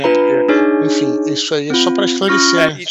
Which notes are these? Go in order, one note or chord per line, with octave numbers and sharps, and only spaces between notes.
D4 F4 B4 A#5
D4 D#4 G#4 C#5
C4 F4
C#4 F4 C#6 F6 A#6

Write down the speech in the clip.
né? Porque enfim, isso aí é só para esclarecer. É, né?